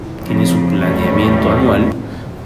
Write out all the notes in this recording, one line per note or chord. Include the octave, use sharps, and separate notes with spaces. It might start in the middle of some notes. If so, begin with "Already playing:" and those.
F2 C#3
E2 B2 F#3 G3 A3 C#4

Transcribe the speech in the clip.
tienen su planeamiento anual